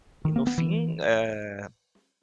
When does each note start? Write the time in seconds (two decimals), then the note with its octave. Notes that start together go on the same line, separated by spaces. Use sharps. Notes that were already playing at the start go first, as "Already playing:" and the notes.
0.25 D#3
0.36 A#3
0.47 B3
0.58 E3